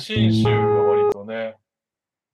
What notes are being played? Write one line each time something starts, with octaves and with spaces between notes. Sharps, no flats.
A2
G#4